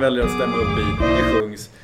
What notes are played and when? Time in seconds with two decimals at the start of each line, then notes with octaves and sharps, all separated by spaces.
0.22 F#3 B3 G#4 D6
0.60 G1 E2 A3
1.00 B1 G#2 A#3 E4 C5 D5 D#5